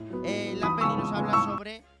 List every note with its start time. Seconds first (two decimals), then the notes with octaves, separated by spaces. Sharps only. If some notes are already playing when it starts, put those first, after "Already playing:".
Already playing: A2
0.10 F#3 B3
0.28 A2
0.46 F#3 B3
0.63 E2 B5 D#6
0.81 C#3 G#3 B3 C#6 E6
0.98 E2
1.16 C#3 G#3 B3
1.33 A2 C#6 E6